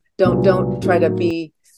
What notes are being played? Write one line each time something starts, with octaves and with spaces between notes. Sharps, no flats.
C2 A#2 F#3 B3 D4
A2 F#3 A#3 D#4 F#4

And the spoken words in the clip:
don't don't try to be